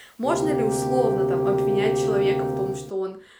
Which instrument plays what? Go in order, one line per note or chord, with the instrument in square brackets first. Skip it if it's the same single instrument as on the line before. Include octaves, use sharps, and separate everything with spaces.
[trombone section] D2 C3 A#3 G4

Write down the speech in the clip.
Можно ли условно там обвинять человека в том, что он